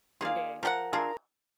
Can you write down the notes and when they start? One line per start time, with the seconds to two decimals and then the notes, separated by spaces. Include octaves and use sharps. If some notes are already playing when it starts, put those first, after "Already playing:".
0.21 A#3 F4 G#4 D5 F5
0.63 F3 G4 A#4 F#5
0.93 D4 F4 G#4 A#4